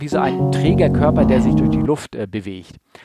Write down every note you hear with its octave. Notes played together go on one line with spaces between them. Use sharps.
F#3
C#3
F#1
E2
A1
D#3